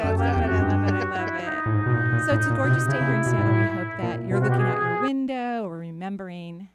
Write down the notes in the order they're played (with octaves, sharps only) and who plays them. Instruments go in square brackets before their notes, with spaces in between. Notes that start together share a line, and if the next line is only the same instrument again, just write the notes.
[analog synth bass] F#2 [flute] A4
[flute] G4
[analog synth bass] E2 [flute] G4
[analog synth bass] F2 [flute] F#4
[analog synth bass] F#2
[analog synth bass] G2 [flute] G4
[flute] F#4
E4
E4
D#4
[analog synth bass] A2
G#2
B2
A#2
A#2
A2
A#2
B2
C3
[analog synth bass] C#3 [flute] E4
[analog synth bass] C#3
C3
B2
G#2
A2
A#2
[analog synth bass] B2 [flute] F4
[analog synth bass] C3 [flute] F#4
[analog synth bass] B2 [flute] G4
[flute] G#4
G#4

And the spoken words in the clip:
I love it. I love it. I love it. So it's a gorgeous day here in Seattle. We hope that you're looking out your window or remembering.